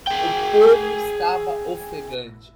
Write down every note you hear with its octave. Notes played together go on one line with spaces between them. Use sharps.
G#4 G5